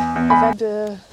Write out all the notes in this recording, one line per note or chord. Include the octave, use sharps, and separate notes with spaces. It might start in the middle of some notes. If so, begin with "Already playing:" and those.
Already playing: E2 G#5
E2
G#5 B5